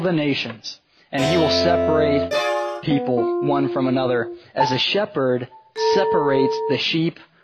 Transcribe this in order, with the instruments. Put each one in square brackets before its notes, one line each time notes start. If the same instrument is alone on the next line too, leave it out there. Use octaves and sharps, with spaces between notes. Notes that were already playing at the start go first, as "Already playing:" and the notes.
[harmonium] F2 E5 [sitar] B3 C4
[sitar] F4 G#4 D5
[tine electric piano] B3
F4
[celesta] A5
[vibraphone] A4 A#5